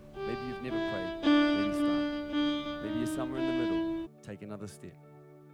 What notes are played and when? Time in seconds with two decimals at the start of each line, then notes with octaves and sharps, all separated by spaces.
0.17 G4
0.70 E4
1.24 D4
1.77 D4
2.31 D4
2.84 D#4
3.37 E4